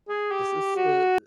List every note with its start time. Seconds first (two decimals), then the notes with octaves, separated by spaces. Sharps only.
0.09 G#4
0.31 G4
0.76 F#4